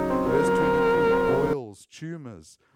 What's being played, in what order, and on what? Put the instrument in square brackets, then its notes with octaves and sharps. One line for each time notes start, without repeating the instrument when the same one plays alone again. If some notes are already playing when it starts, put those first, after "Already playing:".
Already playing: [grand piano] C#3 F#3 D#4
C4
[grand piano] F#3 [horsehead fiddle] A#4
[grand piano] F#3
C4
C4
F#3
C4
C#3